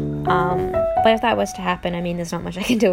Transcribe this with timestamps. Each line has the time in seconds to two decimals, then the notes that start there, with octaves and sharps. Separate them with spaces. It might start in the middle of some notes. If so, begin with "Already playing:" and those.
Already playing: D2 D3 A3
0.27 F#4
0.50 F#4
0.74 E5
0.97 F#5